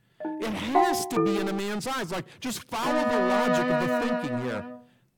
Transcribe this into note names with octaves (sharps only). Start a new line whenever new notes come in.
D#4 D#5
F#4 F5 G5 A#5
E4 A4
B3 D#5